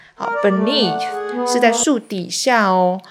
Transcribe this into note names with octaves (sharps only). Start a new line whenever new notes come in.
A#4
D5
A3
F#5
F#5
G#4
B3
A#3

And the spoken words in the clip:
好，beneath 是在树底下哦。